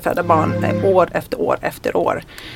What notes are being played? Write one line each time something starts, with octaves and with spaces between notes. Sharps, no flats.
G#2 F3 C5